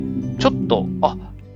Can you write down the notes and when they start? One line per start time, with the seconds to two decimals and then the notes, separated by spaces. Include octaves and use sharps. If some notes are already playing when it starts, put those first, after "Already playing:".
Already playing: C2
0.15 B2
0.39 C2
0.61 F#3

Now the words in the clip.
ちょっと、あ、